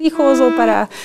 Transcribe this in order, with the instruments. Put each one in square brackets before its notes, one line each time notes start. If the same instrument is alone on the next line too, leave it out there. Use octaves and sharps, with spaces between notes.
[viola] E4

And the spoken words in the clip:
hijos o para